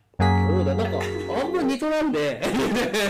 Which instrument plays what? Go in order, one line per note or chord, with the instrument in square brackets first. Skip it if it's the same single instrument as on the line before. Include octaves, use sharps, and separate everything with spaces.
[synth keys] F#2 F#3 A#3 G#4 B6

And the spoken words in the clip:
兄弟、なんか、あんま似とらんで。